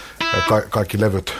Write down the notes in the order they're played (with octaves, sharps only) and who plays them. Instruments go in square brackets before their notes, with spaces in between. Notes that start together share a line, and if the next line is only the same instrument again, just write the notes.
[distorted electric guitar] E4